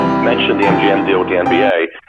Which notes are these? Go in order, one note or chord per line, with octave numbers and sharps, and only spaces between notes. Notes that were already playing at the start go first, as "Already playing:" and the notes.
Already playing: F2 C3 E3 G3 B5
A5
F1 F2 E3 G5
C3 G5